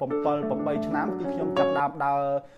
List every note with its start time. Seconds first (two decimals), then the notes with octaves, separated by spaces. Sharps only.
0.10 D4 A4
0.26 D4
0.43 A3
0.59 D4
0.75 A3
0.91 D4
1.08 F#3
1.24 C#4
1.41 F#3
1.57 C#4 C#5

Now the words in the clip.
7 8ឆ្នាំគឺខ្ញុំចាប់ដើមដើរ